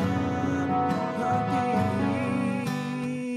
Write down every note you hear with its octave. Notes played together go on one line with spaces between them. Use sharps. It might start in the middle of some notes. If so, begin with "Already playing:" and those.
Already playing: C#3 B3
E1
C#3
F#3
F#2
F#3
F#3 B3
F#2
G1 C#4
G2